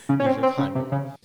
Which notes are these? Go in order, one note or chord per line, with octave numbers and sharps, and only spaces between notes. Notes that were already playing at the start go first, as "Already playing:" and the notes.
C#3
C#4
C4
C4
C#3
C3
C#3